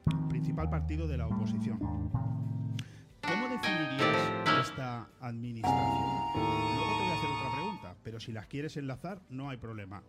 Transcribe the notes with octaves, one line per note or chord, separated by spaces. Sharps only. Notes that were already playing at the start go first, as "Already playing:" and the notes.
D#3 F3 A#3 C4
D#2
A2 G3 A3
D#2 G#2 D4
A2 C3 D#3
D4 F#4
D#4 D#5 G5 G#5
A2 D#3 C4 G4 D5
F3
A#3 C#4 D#4 E4 B4
F#1 C2 F5 F#5 G#5 A#5
D#2 A2 A5 C#6 D#6